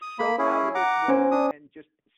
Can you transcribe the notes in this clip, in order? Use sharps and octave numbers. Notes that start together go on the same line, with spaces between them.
D#6
A#3 B5
C#4 E4 G#4
F#5 A#5 D6
C#4 C5 G#5
D4 D#6